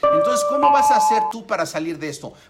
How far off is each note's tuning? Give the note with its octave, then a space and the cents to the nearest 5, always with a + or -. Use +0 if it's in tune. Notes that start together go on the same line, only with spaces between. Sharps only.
D5 +0 D6 +0
A5 -40 C6 -45